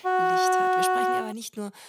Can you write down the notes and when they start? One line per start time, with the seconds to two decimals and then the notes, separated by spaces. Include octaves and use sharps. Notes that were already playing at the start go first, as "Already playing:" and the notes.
0.04 F#4